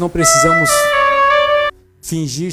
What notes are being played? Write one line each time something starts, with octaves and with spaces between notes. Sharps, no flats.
E5
E5
D5
C#5
C#5
D5
D5